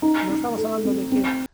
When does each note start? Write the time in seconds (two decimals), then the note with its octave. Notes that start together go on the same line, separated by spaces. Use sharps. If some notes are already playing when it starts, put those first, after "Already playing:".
0.02 D#4
0.29 D#4
0.57 A4
0.85 C4
1.12 C4